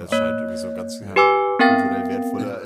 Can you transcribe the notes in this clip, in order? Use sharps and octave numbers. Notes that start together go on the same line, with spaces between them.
A#3 C#5
G4 B4 G#5 D6 E6
B3 C4 A#4 F5 G5 A6